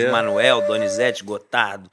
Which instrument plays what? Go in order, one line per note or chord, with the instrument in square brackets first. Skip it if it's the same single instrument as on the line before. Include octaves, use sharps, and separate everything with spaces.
[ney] D5